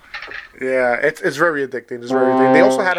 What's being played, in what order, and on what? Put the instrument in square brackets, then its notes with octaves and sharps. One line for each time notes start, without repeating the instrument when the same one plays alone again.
[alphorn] C3 [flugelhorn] C4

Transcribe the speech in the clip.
Yeah, it's it's very addicting. It's very addicting. They also had